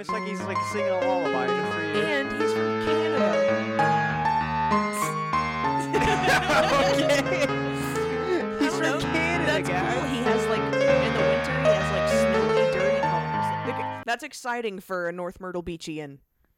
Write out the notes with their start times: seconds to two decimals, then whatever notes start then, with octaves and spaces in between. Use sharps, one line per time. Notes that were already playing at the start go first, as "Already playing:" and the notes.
0.09 F#3 C6
0.40 G#2
0.55 C6
0.71 G#2
0.79 C#5
1.01 C#4 C5
1.25 G#4
1.33 F#3
1.48 G#4
1.63 G#2
1.71 G#4
1.94 G#3 G#4
2.25 A2
2.40 A4
2.56 A2
2.87 D#4 A4
3.17 G#3 D#5
3.33 C#5
3.48 A2
3.79 D#3 G#5
4.10 D#2
4.25 A5
4.41 D#2
4.71 G#3 C6
5.02 D#3 C#6
5.33 D#2 C6
5.63 C#3 A5
5.95 D#2
6.10 F#5
6.26 D#2
6.56 E3 D#5
6.79 C#5
6.87 C#3
7.02 D#5
7.18 D#2
7.26 C5
7.49 C#3 G#4
7.80 E2
7.95 A4
8.10 C4
8.41 G#3
8.72 C#3
9.03 E2
9.33 C#3
9.65 D#2
9.95 D#2
10.26 G#3 A4
10.56 C#3
10.73 C5
10.81 C#5
10.88 D#2 C5
11.19 D#3 C#5
11.49 D#2
11.65 D#5
11.80 D#2
12.11 A3 C#5
12.34 A4
12.42 D#3
12.49 A4
12.57 C5
12.72 D#2
12.80 C#5
13.03 D#3 A5
13.34 G#2
13.65 C4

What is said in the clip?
It's like he's like singing a lullaby just for you. and he's from Canada. okay. he's from know. Canada, That's guys. cool. He has like in the winter he has like snowy, dirty cars. Okay, that's exciting for a North Myrtle Beachian.